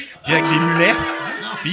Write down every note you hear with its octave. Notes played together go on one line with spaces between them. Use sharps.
E4 A#4 B4 D5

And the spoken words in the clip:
puis avec des mulets. Puis